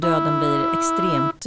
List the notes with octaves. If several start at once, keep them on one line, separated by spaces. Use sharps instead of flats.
E4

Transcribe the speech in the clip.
döden blir extremt